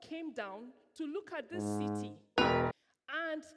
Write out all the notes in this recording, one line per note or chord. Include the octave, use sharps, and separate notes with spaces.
G#2
E1 B2 A#4 B4 F7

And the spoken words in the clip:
came down to look at this city. And